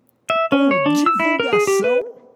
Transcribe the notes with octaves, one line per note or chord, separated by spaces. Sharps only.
E5
C#4
C#5
D4
E6
E4
A#4
G#4
G4
B4